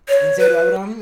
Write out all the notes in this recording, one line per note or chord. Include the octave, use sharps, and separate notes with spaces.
C#5
B4